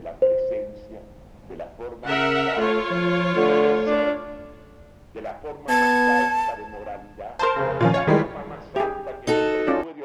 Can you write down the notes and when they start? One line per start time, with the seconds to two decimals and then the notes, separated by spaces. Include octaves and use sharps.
0.22 C5
2.07 C#3 A#4 E5 F#5
2.58 A3 F4 C#5
2.91 F3
3.37 D3 A3
3.87 D4
5.69 B3 A5 G#6
7.39 A#4 C5 A5 C6
7.56 F1 C#3
7.81 A#2 D#3 F3 C#4 F4
7.94 C#5
8.07 D#3 E3 G3 G#3
8.76 G4 G#4
9.27 D#4 F#4 A4
9.67 C#4 F4 D5